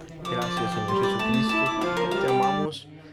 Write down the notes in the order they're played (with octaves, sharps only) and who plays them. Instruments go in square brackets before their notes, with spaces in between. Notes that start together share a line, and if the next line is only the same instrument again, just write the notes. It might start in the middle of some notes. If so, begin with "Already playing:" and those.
[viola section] F3 [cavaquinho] D6
[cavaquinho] D5
G5
D5
[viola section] G3 [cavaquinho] C6
[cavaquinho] D5
[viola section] A3 [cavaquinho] A5
[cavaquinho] D5
[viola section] E4 [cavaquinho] A5
[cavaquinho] D6
[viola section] F3 [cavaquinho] F5
[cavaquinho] A#4
[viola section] G3 [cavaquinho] F5
[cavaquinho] G4
D5